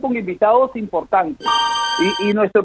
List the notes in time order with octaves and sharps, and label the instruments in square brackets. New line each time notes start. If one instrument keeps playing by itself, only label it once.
[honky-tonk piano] A#5 D6 [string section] G6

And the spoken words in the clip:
con invitados importantes. Y, nuestro